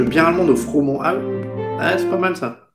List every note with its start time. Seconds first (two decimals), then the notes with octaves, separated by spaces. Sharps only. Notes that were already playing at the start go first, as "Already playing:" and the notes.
Already playing: D2 C3 G3 A#3 D4
0.14 F4
0.84 A2 G3 C4
1.20 G4
1.56 A4
1.90 F4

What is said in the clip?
Bien allemande au froment. Ah, ouais, c'est pas mal ça.